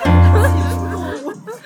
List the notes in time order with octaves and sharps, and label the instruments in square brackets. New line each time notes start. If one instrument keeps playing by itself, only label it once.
[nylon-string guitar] F2 D4